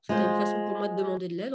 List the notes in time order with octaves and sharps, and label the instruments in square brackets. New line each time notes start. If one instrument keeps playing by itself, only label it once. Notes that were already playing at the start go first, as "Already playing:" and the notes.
[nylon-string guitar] G#3 F4 C5